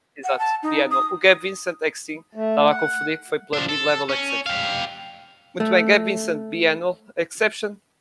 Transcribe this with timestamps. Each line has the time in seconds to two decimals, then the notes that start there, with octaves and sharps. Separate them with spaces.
0.24 F#5
0.39 A5
0.63 D#4
0.91 D#6
2.35 A3
2.69 F#5
3.53 F3 D4
3.69 A4
4.09 C#4
4.46 G4 F5
5.60 A3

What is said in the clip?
Exato, biannual. O Gab Vincent é que sim, estava a confundir que foi pela mid-level exception. Muito bem, Gab Vincent, biannual exception,